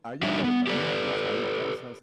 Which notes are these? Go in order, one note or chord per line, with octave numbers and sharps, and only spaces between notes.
G3 A3 D4 D#4 F#4 E5
B3
G4 A4 B4 D5